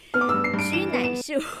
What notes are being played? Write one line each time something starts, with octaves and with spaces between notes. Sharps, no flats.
B3 F6
D6
G2 E6
C7
G2 D7
E3 E7
B3
E7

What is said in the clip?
？G 奶是